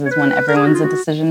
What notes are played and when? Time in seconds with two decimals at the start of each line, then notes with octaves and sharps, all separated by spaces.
0.05 C#5
0.11 B4
0.30 B4
0.48 A#4
0.56 G#4
0.66 F#4
0.74 F4
0.83 F#4